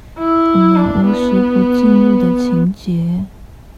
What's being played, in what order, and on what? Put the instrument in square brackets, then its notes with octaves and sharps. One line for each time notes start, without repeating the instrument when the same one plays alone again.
[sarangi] E4
D4
B3